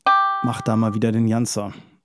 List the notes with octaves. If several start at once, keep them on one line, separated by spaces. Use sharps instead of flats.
G4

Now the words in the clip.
macht da mal wieder den Janzer.